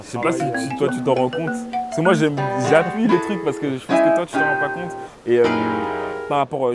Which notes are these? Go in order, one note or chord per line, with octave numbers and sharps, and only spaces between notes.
E4
F5
C4
G#5
B3
G5
B4
A#3
F#5
E5
A3
B2 G3 B3
G#3 F#4 G4
E4 F#4 G#4 A4
G#3 C#4 D#4 E4 E5 G#5
A#2 C#4 D#4 G4 G5
F#2 D#4 E4 G4 G#4 A#4 B4 F5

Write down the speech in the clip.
Je sais pas si tu- toi tu t'en rends compte. Parce que moi j'appuie le truc parce que je pense que toi tu t'en rends pas compte. Et euh, par rapport,